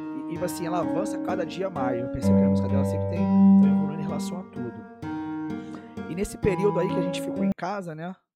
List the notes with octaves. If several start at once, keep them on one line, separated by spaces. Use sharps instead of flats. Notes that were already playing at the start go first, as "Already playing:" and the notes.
Already playing: D#3
D#3
C#4
A#3
C#4
G2
G2
G3
A#3
A#3
A#3
D#3
A#3
A#3
E3
C#4
G3